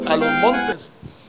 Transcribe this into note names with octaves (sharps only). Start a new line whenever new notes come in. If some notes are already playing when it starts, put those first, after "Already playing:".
Already playing: G#3 B3 E4 G4 C5
F5 G5
F#5 G#5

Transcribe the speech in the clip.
a los montes.